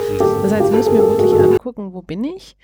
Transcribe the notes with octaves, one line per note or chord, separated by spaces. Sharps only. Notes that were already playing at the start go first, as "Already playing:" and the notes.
Already playing: G#4 A#4
G4 A4
F4 G4
G4 A4
G#4 A#4
G4 A4
F#4 G#4
A4
F#4 G#4